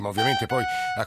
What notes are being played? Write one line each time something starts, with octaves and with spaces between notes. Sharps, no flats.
G5
F#5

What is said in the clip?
ma ovviamente poi a